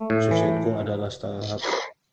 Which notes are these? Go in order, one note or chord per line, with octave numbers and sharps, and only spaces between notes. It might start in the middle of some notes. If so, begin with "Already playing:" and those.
Already playing: A3
A2
E3